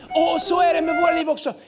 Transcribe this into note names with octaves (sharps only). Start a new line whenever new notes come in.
F#5
G4
F5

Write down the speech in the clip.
Och så är det med våra liv också.